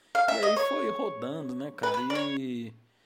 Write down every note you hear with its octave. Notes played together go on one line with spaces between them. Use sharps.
F5
E5
D#5
C#5
B4
B4
D5
C#5